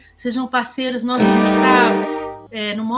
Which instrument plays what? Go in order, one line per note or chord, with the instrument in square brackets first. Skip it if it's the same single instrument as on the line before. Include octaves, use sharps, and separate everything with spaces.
[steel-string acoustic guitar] G3 A3 B3 [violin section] D#4 G4 A#4